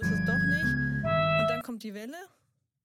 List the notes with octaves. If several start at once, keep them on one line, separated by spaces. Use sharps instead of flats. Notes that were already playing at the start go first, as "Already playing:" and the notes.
G1 F3 G3 G#6
C#2 B3
G#1 G2 E5